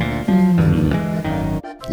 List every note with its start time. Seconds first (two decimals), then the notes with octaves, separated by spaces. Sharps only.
0.01 D2 A#2
0.28 F3
0.58 G1 D2 G2
0.93 E3 G#3
1.25 G#1 F#2 D#3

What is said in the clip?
ううん。ん。